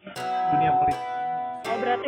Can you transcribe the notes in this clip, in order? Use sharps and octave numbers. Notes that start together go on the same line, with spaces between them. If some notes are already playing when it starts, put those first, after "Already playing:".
F#3 B3 E4
B3 E4 G4 B4
A2 G3 C4 G4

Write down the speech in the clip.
Dunia politik ini. Gitu. Oh berarti